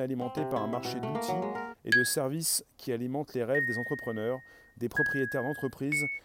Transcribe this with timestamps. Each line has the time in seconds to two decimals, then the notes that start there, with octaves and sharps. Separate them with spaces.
0.21 C4
0.37 C3
0.56 E4
0.73 E5
0.85 B2
1.03 A3
1.15 A#3
1.28 F#3
1.42 G#3
1.55 A#4
1.92 G#6
3.55 A#6
4.97 G#6
5.92 C#7